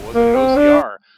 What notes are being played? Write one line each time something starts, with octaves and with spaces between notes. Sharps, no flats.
A#3
C4
D4